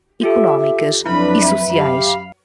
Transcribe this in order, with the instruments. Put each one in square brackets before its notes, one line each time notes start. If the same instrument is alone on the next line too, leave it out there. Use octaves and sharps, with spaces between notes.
[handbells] F4 G4 A4 [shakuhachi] E5
[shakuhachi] E5
[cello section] F2 F#3 B4 [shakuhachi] D4 [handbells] E4 [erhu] B5
[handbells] E5
[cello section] F#2 F5 [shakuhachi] G4 [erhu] B5